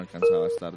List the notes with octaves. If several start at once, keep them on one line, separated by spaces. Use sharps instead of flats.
A#4